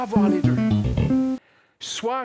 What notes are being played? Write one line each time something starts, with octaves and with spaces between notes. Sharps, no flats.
G#3
D4
B2
A3
G#2
B1
D1
C4